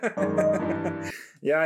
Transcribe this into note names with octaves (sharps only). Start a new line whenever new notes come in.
F#2 D#3 G#3 D5
D#5
G2 E3 G3